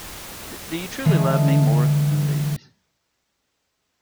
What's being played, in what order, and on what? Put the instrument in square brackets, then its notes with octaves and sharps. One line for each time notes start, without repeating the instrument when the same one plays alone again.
[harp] D3 E3 G#3